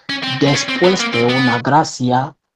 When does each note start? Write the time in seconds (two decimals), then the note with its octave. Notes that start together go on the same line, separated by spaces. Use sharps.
0.09 C#4
0.24 C4
0.48 C4
0.55 C#4
0.69 C4
0.84 B3
1.00 A#3
1.14 C4
1.30 B3